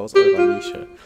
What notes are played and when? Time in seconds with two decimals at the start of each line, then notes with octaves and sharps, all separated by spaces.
0.15 G4
0.38 F4